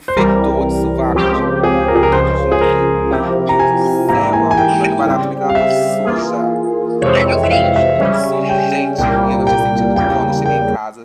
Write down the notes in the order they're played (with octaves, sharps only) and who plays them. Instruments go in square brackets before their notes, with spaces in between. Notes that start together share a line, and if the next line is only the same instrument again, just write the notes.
[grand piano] C5
[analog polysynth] C2 C3 E3 G3 [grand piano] A#4
[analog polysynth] C#2 C#3 F3 C4 G4
[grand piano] G#4
A#4
G#4
A#4
[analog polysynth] C#2 C#3 F3 [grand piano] C5
[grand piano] G#4
A#4
[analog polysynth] C3 F3 C4 E4 G4
[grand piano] A#5
G#5
[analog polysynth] G#2 E3 A#3 E4 G4 [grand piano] A#5
[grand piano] G#5
G#5
G5
[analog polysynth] C#3 G3 C4 G4
[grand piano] F5
E5
[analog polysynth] E3 A#3 F4 G#4
[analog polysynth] F2 C3 E3 G#3 C4 [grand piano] C#5
[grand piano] E5
F5
E5
[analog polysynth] C#3 G3 C#4
[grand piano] G5
[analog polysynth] C2 A#2 G3 A#3 [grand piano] G5
[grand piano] G5
[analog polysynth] E2 C#3 G3 A#3 [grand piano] G5
[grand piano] G5